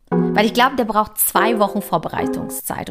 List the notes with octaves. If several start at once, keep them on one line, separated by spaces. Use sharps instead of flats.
F3 B3 F#4 G#4
F4 G4 C5
C4 G#4